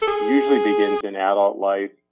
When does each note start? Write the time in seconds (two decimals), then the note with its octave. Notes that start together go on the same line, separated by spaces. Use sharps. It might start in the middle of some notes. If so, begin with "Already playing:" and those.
0.02 A4
0.07 G#4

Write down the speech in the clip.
usually begins in adult life.